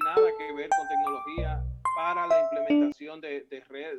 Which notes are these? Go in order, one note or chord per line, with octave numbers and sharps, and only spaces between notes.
E6
A4
G5
D6
B1
C6
E5
D4